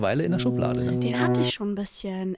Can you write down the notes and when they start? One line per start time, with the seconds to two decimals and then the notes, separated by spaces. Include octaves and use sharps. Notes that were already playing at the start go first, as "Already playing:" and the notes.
0.26 B2
1.13 B2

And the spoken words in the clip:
Weile in der Schublade. Ne? Den hatte ich schon ein bisschen.